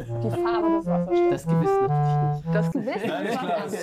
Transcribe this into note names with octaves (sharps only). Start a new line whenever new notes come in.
A#2
F4
E4
F3
F4
E3
G4
D3
E3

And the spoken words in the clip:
Die Farbe des Wasserstoffs. Das gewiss natürlich nicht. Das Gewiss Nein, ist klar, das.